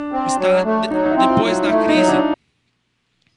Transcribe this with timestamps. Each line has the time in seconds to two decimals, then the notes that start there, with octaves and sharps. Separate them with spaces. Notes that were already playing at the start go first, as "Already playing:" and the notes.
Already playing: D4
0.12 C4
0.38 F#3
0.64 A3
0.90 F#3 D#4
1.05 D#4
1.11 E4
1.17 C4
1.30 F4
1.44 F#3
1.50 F4
1.64 D#4
1.69 A3 E4
1.89 D#4
1.95 F#3
2.08 D4